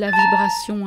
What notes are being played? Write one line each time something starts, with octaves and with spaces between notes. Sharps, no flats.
A6
A5
A#5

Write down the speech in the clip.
la vibration